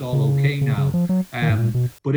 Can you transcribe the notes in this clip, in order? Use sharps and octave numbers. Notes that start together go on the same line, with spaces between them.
C#3
C#3
C#3
F3
F#3
D#3
G#2
A#2
B2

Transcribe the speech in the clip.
all okay now." Um, but